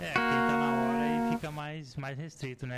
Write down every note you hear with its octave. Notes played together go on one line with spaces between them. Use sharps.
A#3 F#4